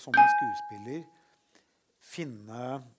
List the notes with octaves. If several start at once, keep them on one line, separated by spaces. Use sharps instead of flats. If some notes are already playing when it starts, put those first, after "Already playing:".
G#5 G6